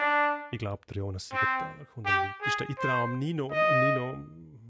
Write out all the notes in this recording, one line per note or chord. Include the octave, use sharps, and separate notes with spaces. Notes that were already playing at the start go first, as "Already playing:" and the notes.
Already playing: D4
C4
G4
G#4
C5
D#5